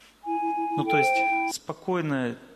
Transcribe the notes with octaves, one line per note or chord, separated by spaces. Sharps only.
E4 G#5
E4
E4
E4
A4 G5
C5
E4
E4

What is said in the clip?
Ну, то есть спокойное